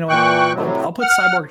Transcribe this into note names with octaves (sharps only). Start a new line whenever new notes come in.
A#2 E3 G5 C#6 F#6
A2 C3 F#3
F#5 F6